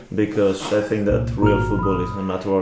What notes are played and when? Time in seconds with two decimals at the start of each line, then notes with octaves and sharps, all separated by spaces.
1.09 C2 A#2
1.42 G#1 A#2 F#4 A#5 F6
1.79 B5 D#6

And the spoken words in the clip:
because I think that real football is a natural